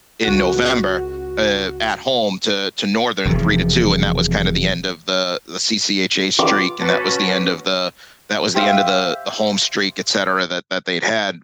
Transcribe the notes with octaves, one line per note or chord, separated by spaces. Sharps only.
C#2 F#4
E1 C3 F3
F4 D6
C#4 F#4 B4 A5
G4 C5 E5 F5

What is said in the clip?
in November uh, at home to to Northern three to two, and that was kind of the end of the the CCHA streak, and that was the end of the that was the end of the the home streak, et cetera, that that they'd had.